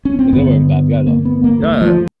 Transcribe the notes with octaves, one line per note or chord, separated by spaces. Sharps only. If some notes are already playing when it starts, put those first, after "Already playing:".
C#4
C4
G2 D3 B3
A#3
B3
A#3
A3
F3